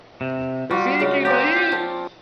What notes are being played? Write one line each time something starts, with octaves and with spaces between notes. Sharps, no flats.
C3
G3 F4 F#4
C#3 F#3 G#3
A#3 C4 G4 D5
F3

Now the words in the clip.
اسی کی دلیل